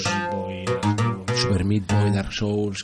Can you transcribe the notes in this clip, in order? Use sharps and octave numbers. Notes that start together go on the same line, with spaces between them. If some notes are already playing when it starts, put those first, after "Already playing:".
F3
B2
G#2
A#2
B2
G#2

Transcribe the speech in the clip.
Super Meat Boy, Dark Souls. sí. Super Meat Boy, Dark Souls,